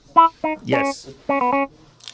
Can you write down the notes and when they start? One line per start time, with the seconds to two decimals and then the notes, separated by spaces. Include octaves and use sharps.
0.16 E4
0.44 D#4
0.73 C#4
1.29 C#4
1.41 B3
1.53 C#4